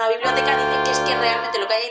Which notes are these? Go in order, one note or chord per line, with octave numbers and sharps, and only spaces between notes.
D2 A#3 C#4 F4 G5